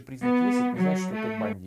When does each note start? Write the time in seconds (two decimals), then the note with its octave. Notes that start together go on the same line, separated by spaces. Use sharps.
0.23 B3
0.77 F#3
1.13 A3